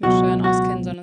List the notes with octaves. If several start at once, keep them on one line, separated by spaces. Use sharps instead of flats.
C#2 B2 F#3 F#4
F#4